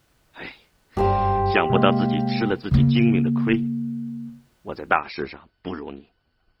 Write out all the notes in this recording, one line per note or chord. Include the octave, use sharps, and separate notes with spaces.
F#1 G2 G4 C5 F5
C3 G#3 A#3
C#3 A#3